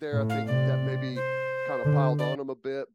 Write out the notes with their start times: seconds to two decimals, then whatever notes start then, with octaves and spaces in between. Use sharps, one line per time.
0.13 A2
0.29 F5
0.46 C3 D5
1.15 C5
1.85 D3
2.19 D5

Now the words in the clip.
there, I think that that maybe kind of piled on them a bit.